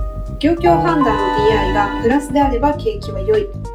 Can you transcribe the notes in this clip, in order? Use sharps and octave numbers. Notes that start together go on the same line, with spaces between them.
D#3 B4 G#5
D4 A5 B5 C6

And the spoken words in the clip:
業況判断の DI がプラスであれば景気は良い